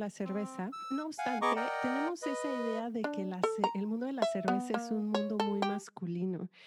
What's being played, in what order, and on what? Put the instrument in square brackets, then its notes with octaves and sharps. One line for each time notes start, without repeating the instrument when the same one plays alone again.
[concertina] C4
E6
F5 F#5 G#5
B3 G#4 D#5 A#5 C#6 D6
A#4 D5 D#5 F#5 G5 A#5
B4 D#5
[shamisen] D4
A4
A#5
E5
B3
A#3
C#5
A4
G4